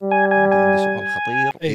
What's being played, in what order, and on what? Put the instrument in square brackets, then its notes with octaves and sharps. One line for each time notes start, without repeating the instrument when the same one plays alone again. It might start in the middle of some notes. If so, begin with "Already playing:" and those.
Already playing: [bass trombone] G3
[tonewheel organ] G#5
G#5
G#5